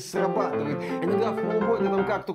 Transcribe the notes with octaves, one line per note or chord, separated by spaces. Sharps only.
F3 G4
C4
A4
A2
A4
F3
C4 A4
A2
G4
A3
A4
F3
A4
C2 C5
G3
G5
C2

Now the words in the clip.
срабатывает. Иногда в полубой ты там как-то